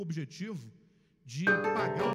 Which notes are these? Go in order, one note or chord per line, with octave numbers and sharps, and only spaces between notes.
G2 G#4 G6
A4
C3
C#3 G3 A#3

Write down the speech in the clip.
objetivo de pagar o